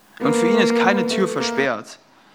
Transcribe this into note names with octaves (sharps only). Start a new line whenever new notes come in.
A#3 B3
B3
A3
A#3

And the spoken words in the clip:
und für ihn ist keine Tür versperrt.